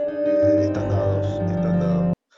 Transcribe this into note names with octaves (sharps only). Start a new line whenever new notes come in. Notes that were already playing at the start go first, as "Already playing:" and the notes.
Already playing: D4 G#4
D#4
D#4
G2
C4
G1
G1
G1
G1
F3
F3
C4
C4